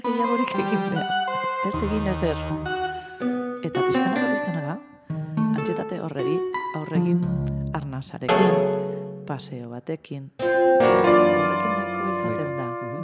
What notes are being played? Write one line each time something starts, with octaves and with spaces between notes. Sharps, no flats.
B3
C5
G3
F#5
C5
D#2
F#4
B3
F#4
C4
D4
D#3
A3
A4
F#4
B5
F3
C#2
C#3 F#3 A3 B3 G#4 A4
C4 F4
F#2 E3 A#3 D4 F#4
F4 D5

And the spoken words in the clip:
gehiagorik egin behar. Ez egin ezer. Eta pixkanaka pixkanaka, antsietate horreri aurregin arnasarekin, paseo batekin, horrekin nahikoa izaten Nahikoa, da.